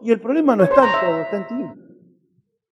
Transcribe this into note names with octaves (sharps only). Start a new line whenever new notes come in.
C#5
C5
A#5
E5